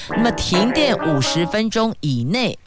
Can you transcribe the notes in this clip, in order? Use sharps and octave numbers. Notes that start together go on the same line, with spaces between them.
D#2 D3 E3 A5
D3 E3 F3 C4 C#4 E4
C3 F3 G3
D4 D#4 G4
C#4 D#4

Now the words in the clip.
那么停电五十分钟以内。